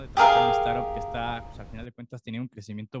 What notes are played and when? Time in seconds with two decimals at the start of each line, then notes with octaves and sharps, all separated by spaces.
0.17 G4 G#4 A#4 F5